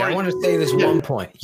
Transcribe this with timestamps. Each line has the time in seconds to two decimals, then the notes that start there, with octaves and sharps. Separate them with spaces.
0.18 F#4
0.43 G#4
0.67 F#4
0.80 E4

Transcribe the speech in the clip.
I want to say this Yeah. one point.